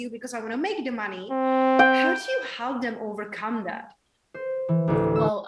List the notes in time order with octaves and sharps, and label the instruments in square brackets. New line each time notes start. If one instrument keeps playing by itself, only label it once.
[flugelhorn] C4
[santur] G5
[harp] C5
E3
A1 D2
E6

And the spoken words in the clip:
you because I want to make the money. How do you help them overcome that? Well,